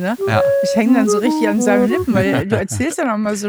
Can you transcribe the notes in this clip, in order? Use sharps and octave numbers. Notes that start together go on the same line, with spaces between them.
G4
C#5
C4
G#4
D#4
B3
F#4
G3
C#4